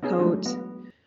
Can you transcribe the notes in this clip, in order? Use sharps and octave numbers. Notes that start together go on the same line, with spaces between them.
B3 C#4 D#4 G#4
E3 F#3 G#3 A3 D4 D#4
B3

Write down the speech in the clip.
coat.